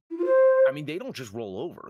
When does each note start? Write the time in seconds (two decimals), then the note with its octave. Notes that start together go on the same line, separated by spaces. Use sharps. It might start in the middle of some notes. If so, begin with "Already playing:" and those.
0.10 E4
0.17 F4
0.24 C5